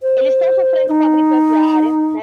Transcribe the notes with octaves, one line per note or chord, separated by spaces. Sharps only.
C5
D#4